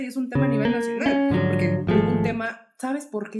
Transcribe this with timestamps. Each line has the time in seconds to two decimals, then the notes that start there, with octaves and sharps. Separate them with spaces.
0.35 C#3
0.65 A#3
1.06 C#4
1.30 G#2 D3 F3 F#3
1.87 G#1 F3 G#3 A3